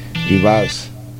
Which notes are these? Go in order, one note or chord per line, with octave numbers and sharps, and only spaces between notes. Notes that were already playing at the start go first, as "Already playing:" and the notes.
E3 D4
D#3
D3
C3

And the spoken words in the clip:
y vas